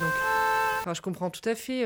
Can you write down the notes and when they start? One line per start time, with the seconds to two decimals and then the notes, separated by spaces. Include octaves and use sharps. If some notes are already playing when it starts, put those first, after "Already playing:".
Already playing: C5
0.23 A4